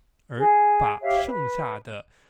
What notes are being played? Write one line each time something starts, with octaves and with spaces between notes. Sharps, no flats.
G#4
G4 C#5 E5 F5
B4